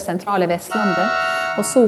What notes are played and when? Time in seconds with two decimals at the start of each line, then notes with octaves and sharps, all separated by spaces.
0.71 E5 F#5 A#5 C#6 F6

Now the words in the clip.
sentrale Vestlandet, og så